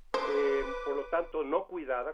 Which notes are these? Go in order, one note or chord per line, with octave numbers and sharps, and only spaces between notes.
B4 C5 D6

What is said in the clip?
eh, por lo tanto no cuidada.